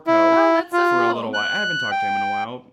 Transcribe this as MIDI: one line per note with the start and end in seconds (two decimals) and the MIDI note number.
0.07 0.59 64
0.73 1.11 65
1.34 1.91 90
1.91 2.44 79